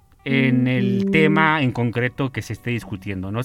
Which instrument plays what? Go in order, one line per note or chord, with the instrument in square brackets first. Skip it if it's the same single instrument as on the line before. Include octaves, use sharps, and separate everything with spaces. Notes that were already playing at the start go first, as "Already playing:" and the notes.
[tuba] A#3
G3